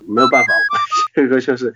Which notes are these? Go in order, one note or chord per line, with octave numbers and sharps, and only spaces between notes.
E6
C7
G#6
D6
D#6